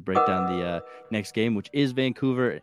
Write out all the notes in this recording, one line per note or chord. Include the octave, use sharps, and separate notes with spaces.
A#4 B4 D#5 F#5 D6 D#6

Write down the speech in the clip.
break down the uh, next game, which is Vancouver,